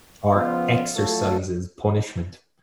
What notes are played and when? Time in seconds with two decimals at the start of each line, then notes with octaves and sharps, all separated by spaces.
0.33 C#3 F3 B3 F4
0.95 F#3 A3 F4 A4 C#5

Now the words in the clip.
or exercises punishment,